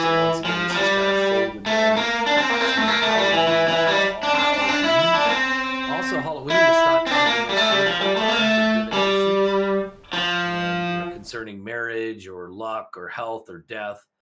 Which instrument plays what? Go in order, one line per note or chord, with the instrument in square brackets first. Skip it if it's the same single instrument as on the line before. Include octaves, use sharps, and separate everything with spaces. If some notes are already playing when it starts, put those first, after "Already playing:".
Already playing: [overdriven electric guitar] E3
F3
F3
G3
A3
A#3
D4
C4
A#3
C4
A3
A#3
A3
G3
E3
E3
E3
G3
D4
C4
D4
D4
C4
D4
E4
E4
D4
A#3
C4
E4
C4
D4
A#3
G3
A3
G3
F3
G3
A3
A#3
A3
G3
F3